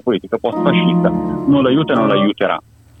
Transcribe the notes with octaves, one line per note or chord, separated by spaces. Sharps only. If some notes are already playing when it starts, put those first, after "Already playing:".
F3 F#3 A3 D#4 F4
D2
C#3 G4 C#5 D5